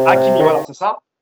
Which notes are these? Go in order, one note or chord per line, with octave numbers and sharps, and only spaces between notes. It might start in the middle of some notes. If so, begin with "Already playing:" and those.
Already playing: C3
D#3